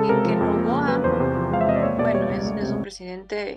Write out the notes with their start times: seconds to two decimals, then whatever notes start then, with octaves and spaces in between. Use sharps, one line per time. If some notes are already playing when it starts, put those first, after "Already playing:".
Already playing: C#3 G#3 A4
0.09 C3 A#4
0.25 F3
0.41 F2
0.57 A#3
0.73 C#3
0.88 F#3 B4
1.04 E2 C5
1.20 C3
1.35 F3
1.51 G#3 F5
1.61 E5
1.67 C3 D#5
1.76 D5
1.83 A#3 C#5
1.98 B2 D5
2.14 G3 C#5
2.30 C#2
2.46 A3
2.62 C3